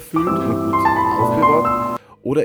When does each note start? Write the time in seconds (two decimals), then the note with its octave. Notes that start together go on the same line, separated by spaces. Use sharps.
0.16 D6
0.27 G2 E3 G3 C4 E6
0.50 D6
0.73 C6
0.85 A5
0.96 B5
1.19 B2 A3 D4 B5
1.42 C6
1.65 E6